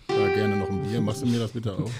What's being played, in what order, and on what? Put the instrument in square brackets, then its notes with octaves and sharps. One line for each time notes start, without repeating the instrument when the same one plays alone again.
[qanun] G4 G5